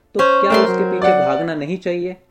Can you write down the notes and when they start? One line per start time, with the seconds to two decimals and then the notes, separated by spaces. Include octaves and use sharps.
0.19 C#4 C5
0.50 A3 A#4 C5 G5 C6
0.68 F#3
1.02 D5 F#5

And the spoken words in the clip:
तो क्या उसके पीछे भागना नहीं चाहिए?